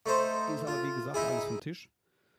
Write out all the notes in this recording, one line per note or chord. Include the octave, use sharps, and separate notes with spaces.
A3 D#4 C5
F4
D#4 E4 G#4